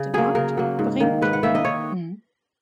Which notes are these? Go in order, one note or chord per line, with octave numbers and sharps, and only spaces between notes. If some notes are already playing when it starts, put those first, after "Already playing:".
Already playing: C#3
F#3 A#3 G#4
C#3 A#4
F#3 A#3
G#2
D#3 A#3
G#2 B4
F#5
D#3 A#3 E5
D#5
D#3 C#5